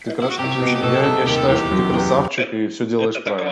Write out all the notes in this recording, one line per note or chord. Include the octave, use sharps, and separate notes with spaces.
E4
F#4
C3 G4
B2
G4
B2 A4
C3
D#2 D#3 G4
A4
E2 E3 G4
F#2 F#3
E2 E3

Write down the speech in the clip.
Ты как ты, я, я считаю, что ты красавчик это, и все делаешь это правильно.